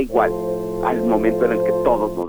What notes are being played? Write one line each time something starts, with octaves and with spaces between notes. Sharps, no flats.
A2 F3 A4 C5
A2 F3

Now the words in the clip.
igual al momento en el que todos nos